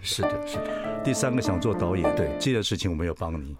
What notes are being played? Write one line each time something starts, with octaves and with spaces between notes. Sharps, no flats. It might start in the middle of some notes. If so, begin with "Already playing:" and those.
D4 D5
A3 D#5
D#5
A2 E5
A3
D4
F3
D4 D5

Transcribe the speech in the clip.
是的，是的。第三个想做导演，对这件事情我没有帮你。